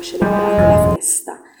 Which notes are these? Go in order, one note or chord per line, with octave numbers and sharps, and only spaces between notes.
G3 G#3
E1 A1 F#2